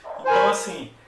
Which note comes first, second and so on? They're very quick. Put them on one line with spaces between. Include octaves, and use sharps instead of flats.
C5 G#5 A#4 B5